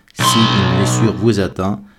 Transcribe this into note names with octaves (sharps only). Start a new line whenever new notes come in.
B1 C6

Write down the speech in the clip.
Si une blessure vous atteint,